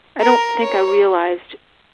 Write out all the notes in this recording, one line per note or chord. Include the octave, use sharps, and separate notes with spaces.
A#4
C#5